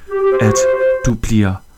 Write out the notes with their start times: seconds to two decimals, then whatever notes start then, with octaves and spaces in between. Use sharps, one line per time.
0.09 G4
0.21 G4
0.33 C5
0.45 F#4
0.56 C5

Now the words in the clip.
at du bliver